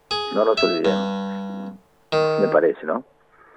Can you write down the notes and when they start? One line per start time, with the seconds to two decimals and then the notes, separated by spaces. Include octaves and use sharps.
0.11 G#4
0.58 E5
0.85 G2
2.12 D#3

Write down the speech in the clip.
no nos olvidemos, me parece, ¿no?